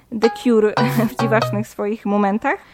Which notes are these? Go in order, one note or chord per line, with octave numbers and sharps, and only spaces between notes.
G#4
C#3 F#3 G4 B4
C3 C#4 G4
B2 D#5